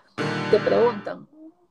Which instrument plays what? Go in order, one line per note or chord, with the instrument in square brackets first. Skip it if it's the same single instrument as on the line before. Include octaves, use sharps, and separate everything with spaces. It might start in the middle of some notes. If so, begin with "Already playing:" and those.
[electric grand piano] A#2 D3 D#3 G3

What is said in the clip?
te preguntan,